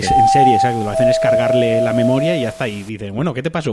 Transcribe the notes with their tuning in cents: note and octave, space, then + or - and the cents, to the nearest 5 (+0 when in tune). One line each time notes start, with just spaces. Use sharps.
G5 +0
E5 -25